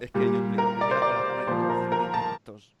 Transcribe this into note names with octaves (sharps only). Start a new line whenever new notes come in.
A#2 G3
A#4
D5
C5
D5
A#2 F3 C5
A#4
A#4
A5